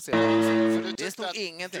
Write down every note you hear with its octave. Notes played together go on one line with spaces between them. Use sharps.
A2